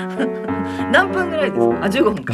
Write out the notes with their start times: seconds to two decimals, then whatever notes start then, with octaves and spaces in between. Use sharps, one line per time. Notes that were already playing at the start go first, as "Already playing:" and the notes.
Already playing: F#3
0.16 A3
0.48 F#2
0.79 F#2
1.10 G3
1.41 G3
1.56 A#2
1.71 E2